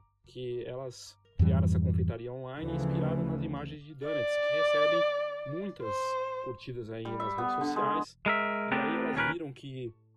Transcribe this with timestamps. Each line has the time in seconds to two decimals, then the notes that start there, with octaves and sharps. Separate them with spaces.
1.39 F2 G#2 E3 G3
2.59 D2 C#3 E3 F3
4.06 D5
5.83 C5
7.05 G3
7.20 E5
7.38 B3
7.61 D3
7.76 G#3
8.26 G#3 A#4 E5
8.72 A3 B3 C4 D4 G4 A#4
9.15 D#2 C#4 A#4 B4